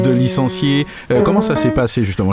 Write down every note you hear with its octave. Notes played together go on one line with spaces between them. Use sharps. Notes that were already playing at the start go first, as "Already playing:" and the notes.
Already playing: F#3
G#3
G3
A3
D#4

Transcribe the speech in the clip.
de licenciés? Comment ça s'est passé justement?